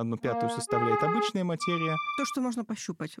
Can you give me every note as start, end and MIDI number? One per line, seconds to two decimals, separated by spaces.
0.23 0.61 58
0.69 1.28 68
1.61 2.32 86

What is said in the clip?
одну пятую составляет обычная материя. То, что можно пощупать.